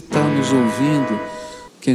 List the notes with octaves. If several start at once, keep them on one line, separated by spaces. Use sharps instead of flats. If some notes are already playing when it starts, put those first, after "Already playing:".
G#2 E3 A3 B4 D#5